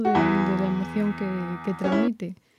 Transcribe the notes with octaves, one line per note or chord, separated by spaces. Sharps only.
F#4
E2 E3 E4
C#4
E4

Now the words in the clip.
de, la emoción que, transmite